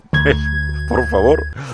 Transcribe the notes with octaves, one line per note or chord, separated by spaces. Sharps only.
D2 G#6